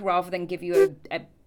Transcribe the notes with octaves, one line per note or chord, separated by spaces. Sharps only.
G4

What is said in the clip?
rather than give you a, a